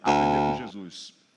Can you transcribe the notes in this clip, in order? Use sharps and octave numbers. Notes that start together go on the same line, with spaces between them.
D2